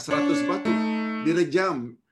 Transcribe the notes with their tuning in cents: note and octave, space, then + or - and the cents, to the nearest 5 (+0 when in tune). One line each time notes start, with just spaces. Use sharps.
D4 -25 C#5 -15
A3 +0 D#4 +15